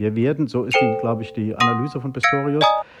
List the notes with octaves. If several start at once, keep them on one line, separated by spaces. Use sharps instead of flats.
A4 C5 G5 C#7 D#7 F7
F#5 C6 D#6 A#6 D#7
F5 E6 G#6 A#6 C#7 D7
D5 D#5 G#5 A#5 D#6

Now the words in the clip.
Wir werden, so ist die, glaube ich, die Analyse von Pistorius,